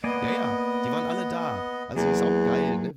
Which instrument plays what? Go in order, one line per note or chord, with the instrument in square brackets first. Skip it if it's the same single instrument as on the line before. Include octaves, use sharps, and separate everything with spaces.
[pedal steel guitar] A#3 D5 G#5 [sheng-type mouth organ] B3 D#5
[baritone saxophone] E2 [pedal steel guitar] F#3 A#3